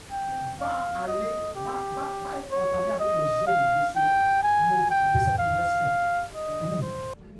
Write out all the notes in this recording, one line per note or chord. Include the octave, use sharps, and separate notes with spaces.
G5
F5
D#5
G4
C#5
D#5
F5
G5
G#5
G5
F5
D#5
C5